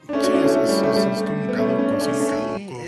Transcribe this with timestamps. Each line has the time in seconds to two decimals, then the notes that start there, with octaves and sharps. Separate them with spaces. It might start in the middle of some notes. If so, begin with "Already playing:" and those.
0.09 D4
0.13 A3 C#4
0.24 D4 F#4
0.34 C#4 E4
0.45 A3 C#4
0.55 A3
0.69 G3
0.83 A3
0.96 G3
1.17 A3
1.48 B3
1.58 A3 C#4
1.78 C#4
1.90 D4
2.01 A3 C#4
2.20 A3 C#4